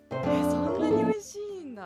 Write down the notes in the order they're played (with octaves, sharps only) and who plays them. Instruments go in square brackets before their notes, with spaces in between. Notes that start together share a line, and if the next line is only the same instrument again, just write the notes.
[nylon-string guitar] C3 C5
F2 D4
[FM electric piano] A#4 C#5 E5
B3 D#4 E4
[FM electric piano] F3 A#3 C#4 [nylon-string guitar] E4 A4